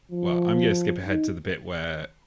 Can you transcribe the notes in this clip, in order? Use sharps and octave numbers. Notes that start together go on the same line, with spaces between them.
F3
D#4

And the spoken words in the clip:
Well, I'm going to skip ahead to the bit where